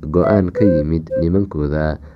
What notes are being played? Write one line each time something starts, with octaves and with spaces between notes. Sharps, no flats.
E5
B4
C5
C5